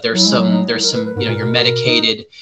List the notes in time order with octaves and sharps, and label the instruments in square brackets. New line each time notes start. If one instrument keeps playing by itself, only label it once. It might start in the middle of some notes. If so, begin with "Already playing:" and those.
[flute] F#4
[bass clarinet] F#3 [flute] E4
[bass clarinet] G#3 [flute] E4
[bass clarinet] F#3
[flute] E4
D#4
E4
A#4
B4
B4
[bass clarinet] G#2 [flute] A#4
[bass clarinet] A#2
B2
[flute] D#4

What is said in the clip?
There's some. There's some. You know, you're medicated.